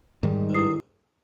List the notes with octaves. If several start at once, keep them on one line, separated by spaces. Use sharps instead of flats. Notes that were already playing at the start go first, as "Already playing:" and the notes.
G#2 D#3 G3
E4 D#6 C7